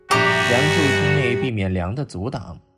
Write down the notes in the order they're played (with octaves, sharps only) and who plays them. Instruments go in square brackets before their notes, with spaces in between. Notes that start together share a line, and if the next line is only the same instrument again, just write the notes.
[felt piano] A#1 E5 D6 [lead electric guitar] G2 A#5 [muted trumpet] F#4 [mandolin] G4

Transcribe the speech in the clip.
梁柱厅内避免梁的阻挡，